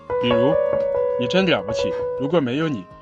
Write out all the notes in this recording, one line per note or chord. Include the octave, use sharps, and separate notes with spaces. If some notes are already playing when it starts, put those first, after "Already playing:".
B4
C#5
D5
C#5
B4
C#5
B4
B4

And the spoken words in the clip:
比如：“你真了不起，如果没有你